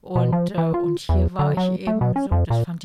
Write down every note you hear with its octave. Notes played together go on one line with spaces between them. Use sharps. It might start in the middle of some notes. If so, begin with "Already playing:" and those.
B2
F3
E3
F4
E2
D3
F#3
A3
B2
C#4
F2
A#2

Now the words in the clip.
Und, äh, und hier war ich eben so, das fand